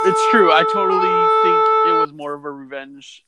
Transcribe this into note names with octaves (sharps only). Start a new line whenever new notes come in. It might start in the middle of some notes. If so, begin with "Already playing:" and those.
Already playing: A4
G#4
A4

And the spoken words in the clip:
It's true. I totally think it was more of a revenge.